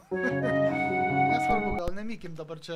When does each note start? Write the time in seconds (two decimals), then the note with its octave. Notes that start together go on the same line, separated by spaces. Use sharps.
0.11 F#3 C#5
0.31 C#3
0.41 D#5
0.51 C#3
0.70 D#4 F#5
0.90 F#3
1.10 C#3
1.29 D#4
1.49 G#3